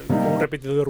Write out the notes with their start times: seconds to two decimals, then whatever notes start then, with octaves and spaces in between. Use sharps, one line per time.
0.09 C3 G3 A#3 D#4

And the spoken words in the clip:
con un repetidor